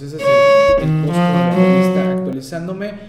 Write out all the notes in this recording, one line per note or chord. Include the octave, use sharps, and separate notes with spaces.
C#5
D#3
F3
F#3